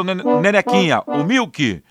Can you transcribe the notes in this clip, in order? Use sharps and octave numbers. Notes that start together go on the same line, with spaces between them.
B3 D4
B3 D4
B3 D4